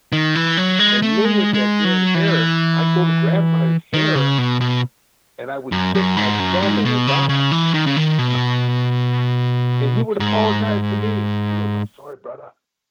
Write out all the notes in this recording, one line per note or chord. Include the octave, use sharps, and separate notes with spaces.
D#3
E3
F#3
G#3
A3
G#3
G#3
F#3
E3
D#3
C#3
B2
B2
F#2
F#2
G#2
F#2
G#2
B2
C#3
C#3
E3
D#3
C#3
D#3
B2
G#2